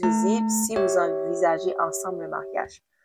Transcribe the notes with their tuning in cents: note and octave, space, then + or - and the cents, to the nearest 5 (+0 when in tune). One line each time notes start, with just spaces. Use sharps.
A3 -15 A#5 -45
G4 -15 C#5 +0 E5 -10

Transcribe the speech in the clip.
visible si vous envisagez ensemble le mariage.